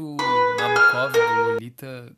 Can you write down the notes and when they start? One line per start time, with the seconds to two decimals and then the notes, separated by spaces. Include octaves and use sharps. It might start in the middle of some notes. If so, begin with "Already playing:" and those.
0.19 B4
0.58 G#4
0.76 F6
1.14 A#4